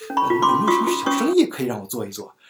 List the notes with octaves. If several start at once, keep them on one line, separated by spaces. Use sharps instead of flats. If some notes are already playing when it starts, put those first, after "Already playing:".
Already playing: A4
C#4
B5 C#6
F4
C6 D6
C#4
F4 C#6 D#6
F4
C#4 C#6 D#6